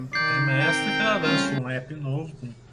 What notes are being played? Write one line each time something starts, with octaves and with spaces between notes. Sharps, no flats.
D#3 D5 G6 C7
C4 A#4 G5
G3 A3 C#4 F4